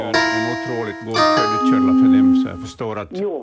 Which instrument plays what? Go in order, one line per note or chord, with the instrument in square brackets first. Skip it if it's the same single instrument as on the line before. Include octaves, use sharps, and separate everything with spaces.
[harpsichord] E4 F4 A#4
D#4 F4 D6
G#4
[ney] C4